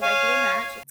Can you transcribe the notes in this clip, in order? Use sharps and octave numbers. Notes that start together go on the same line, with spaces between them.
C#5 F5 G#5